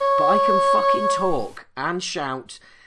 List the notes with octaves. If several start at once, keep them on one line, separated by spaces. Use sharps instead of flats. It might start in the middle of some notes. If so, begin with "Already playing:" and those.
C#5